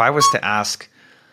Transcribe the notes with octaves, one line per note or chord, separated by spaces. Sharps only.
C#6